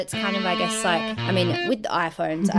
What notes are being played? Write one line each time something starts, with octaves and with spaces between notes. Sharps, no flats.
A3
A#2
F4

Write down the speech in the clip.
It's kind of, I guess, like, I mean, with the iPhones, mm-hmm.